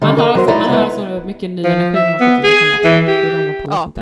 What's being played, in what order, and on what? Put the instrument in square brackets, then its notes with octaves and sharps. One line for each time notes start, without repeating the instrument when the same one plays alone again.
[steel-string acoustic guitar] D3 D#3 G3
A#4 D#5
F#3 A#4 C5
D#4 E4 D5 D#5 A#5
G#3 B3 E4 B4
[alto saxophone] F3
E5
B3
G#4
E3
G4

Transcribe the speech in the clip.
Man har, alltså, man har så mycket ny energi när man flyttar in hem också. Det är då man pallar Ja, där.